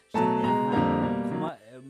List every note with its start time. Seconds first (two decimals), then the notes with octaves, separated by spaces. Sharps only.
0.14 B2 F#3 A3 A5
0.43 B2 G#3 A#5
0.72 F2 D3 G3 A#3 A#5
1.01 B2 G3 A#3
1.31 D#3 F#3 A#3